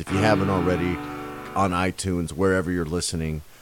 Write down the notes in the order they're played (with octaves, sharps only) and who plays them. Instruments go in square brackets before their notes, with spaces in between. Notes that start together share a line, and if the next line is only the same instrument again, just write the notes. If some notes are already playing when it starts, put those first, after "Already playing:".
[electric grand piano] D2 B2 D3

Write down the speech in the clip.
If you haven't already, on iTunes, wherever you're listening,